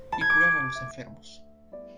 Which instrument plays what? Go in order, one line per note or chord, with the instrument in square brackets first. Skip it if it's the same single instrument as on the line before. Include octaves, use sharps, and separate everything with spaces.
[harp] A5
G#6
D6